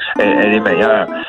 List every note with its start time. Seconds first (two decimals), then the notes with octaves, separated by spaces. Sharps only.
0.15 D4
0.37 F4
0.53 C5
0.69 G#4
0.85 E5
1.08 E4